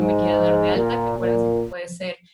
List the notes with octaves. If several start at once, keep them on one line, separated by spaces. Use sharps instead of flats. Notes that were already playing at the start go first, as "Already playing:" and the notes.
Already playing: G#2
A#2
A#2